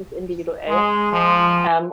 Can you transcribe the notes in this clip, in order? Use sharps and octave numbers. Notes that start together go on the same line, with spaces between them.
G#3
F3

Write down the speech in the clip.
ist individuell. Ähm,